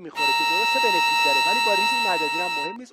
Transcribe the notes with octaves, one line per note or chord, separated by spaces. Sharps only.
A#5 E6